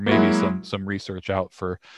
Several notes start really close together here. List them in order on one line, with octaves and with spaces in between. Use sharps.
A#3 F#4 E4 G#3 F#3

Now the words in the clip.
may be some some research out for